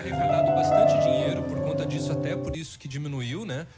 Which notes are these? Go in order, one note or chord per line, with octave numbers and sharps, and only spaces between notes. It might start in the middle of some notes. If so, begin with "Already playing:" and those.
Already playing: C3
G1 F5
G1 E5
F2 F#5
F2 D#5
E5
G1 D5
D#5
C3
F2 D5
F2
G1 C#5
G1
C3
C3
C3